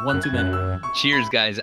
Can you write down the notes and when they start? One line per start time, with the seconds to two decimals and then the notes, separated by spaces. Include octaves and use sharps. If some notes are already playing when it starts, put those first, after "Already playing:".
Already playing: C#6 E6
0.09 F#6
0.13 F#2
0.23 G#6
0.33 F#2
0.38 F#6
0.53 E6
0.83 C#6
1.12 B5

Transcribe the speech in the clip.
One too many. Cheers, guys.